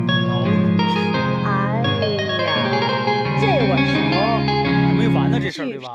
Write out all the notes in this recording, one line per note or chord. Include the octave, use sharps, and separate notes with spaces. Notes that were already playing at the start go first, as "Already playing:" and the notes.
Already playing: C2 A#2 F3
C#5
G#2 F3 G#3
A#4
G#4
F2 C3 D#3 G#3 C5
G#2 D#3 G#3 C#5
D#5
D#5
C#5
C5
C#5
C2 A#2 G#3
G4
G#4
A#4
C5
G#4
D#2 C#3 G3 C#4
C#4
C4
C#4
C#4
D#2 C#3 G#3 D#4
F4
G#4
D#2 C#3 F3 G#3 C#4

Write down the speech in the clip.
劳荣枝。哎呀，这我熟，还没完呢，这事儿对吧？